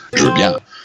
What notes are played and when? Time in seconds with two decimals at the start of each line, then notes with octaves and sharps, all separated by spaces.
0.13 B3
0.19 G#4
0.25 C4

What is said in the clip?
Je veux bien.